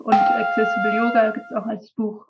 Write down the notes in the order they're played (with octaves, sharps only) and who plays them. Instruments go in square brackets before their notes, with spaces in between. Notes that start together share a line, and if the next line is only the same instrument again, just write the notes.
[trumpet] F5 [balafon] G5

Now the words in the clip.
Und Accessible Yoga gibt es auch als Buch.